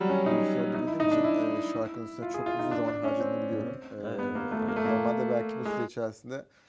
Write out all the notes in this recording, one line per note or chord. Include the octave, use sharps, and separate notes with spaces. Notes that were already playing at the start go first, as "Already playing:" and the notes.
Already playing: F#3 G3
C#4
D#4
D#4
E4
D#4
D4
E4
F4
G#4
F4
D#4
D4
D4
C#4
C4
B3
A#3
A3
A#3
A3
A#3
G#3